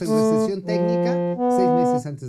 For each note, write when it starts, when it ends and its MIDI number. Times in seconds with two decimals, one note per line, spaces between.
0.06 0.45 57
0.66 1.32 53
1.37 1.97 59